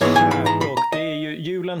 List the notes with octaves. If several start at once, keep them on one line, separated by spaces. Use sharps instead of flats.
G#2 E3 G#3 B3 C#5
G#5
B5
A#5
B5
A#5
D#5